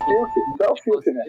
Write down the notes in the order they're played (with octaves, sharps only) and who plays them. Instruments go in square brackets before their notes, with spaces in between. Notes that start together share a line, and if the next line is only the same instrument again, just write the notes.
[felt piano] A5